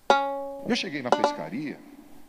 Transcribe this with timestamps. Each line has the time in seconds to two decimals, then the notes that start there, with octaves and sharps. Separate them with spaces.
0.10 C#4
1.12 D4
1.24 D4